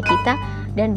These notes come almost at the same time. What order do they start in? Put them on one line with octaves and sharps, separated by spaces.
F#6 D#7 B5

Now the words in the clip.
kita dan